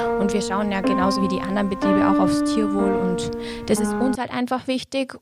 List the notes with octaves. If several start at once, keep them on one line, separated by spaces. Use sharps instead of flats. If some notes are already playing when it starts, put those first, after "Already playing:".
Already playing: A#3
C4
D4
A#3
G#3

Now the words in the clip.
Und wir schauen ja genauso wie die anderen Betriebe auch aufs Tierwohl. Und das ist uns halt einfach wichtig.